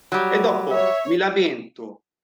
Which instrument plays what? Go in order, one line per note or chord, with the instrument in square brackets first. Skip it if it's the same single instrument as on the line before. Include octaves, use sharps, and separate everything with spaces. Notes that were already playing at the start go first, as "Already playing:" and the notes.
[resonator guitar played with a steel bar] F#3 G3
[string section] C#5 [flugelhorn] E5